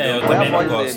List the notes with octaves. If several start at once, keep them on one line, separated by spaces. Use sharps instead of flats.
A#2 G#3 D#4 A#4 E5
D#3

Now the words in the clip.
É, eu não é a também não voz gosto.